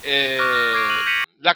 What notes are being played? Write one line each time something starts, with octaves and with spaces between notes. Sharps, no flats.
A#6 D#7
C#6 D6 F6 F#6 A#6
F6 A#6
D6 G#6 C7 D7
F6 F#6 D#7 F7 F#7
G6 B6 C#7 D#7 F7 F#7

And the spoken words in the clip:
eh, la